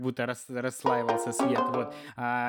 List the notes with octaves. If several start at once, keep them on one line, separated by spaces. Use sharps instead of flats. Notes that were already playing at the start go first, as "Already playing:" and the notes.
A#4 B4
F4 A#4 G5
C#4 G4 C#5
B3 C5
D3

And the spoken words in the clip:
будто рас, расслаивался свет. Вот. А